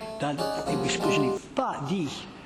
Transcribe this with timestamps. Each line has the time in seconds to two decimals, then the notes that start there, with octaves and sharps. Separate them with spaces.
0.01 A3
0.38 C#4 D#4 G#4 D5 F#5
0.66 C2 C#3 F3 A#3 B3
1.00 G3 G#3 B3 D4 F4